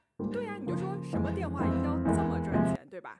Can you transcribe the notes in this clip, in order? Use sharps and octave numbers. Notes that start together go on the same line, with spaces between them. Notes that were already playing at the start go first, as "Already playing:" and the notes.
G#2 G3 A#3 F4
C#3 F3 A#3 F4
F2 E3 G#3
F2 E3 G#3 C4 E4
E2 E3 G#3 E4 A#4
C3 F3 G#3